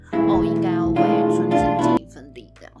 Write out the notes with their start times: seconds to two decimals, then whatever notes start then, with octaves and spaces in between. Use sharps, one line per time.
0.13 B1 A2 E3 G#3 E4
0.96 B1 A2 E3 G#3 D4 F4
1.51 D4 F4
1.79 B2 B3 D4 E4